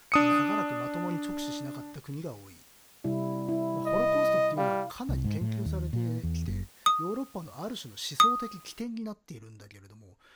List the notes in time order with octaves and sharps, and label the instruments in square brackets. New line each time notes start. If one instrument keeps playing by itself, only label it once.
[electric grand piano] D4 D#6 C#7
[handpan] C3 G3 E4
E4
[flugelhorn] D#5
[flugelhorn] G3 [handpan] F5
[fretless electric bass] C2
G#2
A2
D#2
A#2
E2
F#1
[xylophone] D#6
D#6